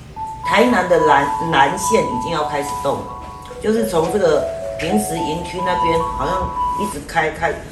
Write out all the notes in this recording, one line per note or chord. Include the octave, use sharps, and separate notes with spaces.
A5
B5
C#6
B5
A5
A5
B5
A5
F#5
B5
C#6
B4
C#5
F#5
E5
C#5
F#5
A5
B5
A5
B5
C#6
B5
B5